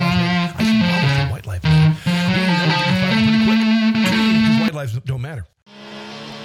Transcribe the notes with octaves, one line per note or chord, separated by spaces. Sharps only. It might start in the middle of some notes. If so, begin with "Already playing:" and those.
Already playing: F3
A3
F3
C#3
D#3
F3
F#3
F3
D#3
F3
F#3
A3
A3
F#3
A3